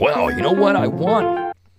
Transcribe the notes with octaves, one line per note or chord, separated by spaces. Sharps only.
B3
G#6
F4
C#4
A2
F3
A4
F4
G5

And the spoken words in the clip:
Well, you know what I want?